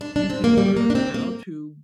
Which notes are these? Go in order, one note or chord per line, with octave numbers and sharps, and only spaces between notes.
D4
D4
C4
A#3
G3
A#3
D4
C4
A#3